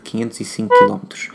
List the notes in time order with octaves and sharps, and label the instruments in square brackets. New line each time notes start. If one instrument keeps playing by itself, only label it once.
[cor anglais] B4